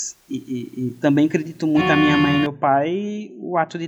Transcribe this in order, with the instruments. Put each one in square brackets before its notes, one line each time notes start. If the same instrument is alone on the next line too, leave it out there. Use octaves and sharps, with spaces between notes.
[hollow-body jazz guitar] E2 D#3 F#3 [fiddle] F4 F#4